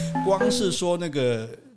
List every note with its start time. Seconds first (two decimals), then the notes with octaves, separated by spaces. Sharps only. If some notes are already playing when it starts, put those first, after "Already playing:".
Already playing: E3
0.15 C4
0.40 B3 B4